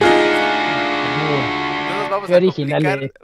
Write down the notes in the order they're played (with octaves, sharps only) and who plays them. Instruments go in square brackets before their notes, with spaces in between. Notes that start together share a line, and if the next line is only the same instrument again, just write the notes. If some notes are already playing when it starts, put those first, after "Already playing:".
[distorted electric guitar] D4 F#4 [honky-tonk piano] D#4 F4 G#4